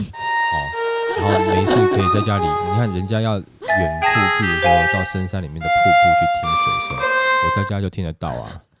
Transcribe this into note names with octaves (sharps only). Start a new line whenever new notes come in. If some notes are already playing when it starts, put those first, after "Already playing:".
A#5
A#4
A4
F#4
D#6
G#4
E5 G#5 A6
G#4 G5 A5 A#6
E6
G4
C5 F5 G#5
F5
D6
C5